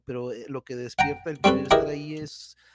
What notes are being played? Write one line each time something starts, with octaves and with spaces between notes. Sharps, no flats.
F#5 G5 A#5
G3 C4 C#4 A4 B4
E4 G4 G#4 A#4 B4 D#5